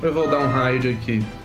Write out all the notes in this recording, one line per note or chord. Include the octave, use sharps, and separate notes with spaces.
B3 F4 D#5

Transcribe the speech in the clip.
Eu vou dar um raid aqui.